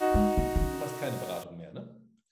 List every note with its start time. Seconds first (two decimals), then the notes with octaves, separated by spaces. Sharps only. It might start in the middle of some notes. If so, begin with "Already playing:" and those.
Already playing: D#4 F#4
0.14 G#3
0.37 A#3
0.56 C4
0.61 C#4